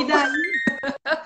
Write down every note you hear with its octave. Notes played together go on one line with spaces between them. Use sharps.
G6
A6
C7
A#6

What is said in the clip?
E daí.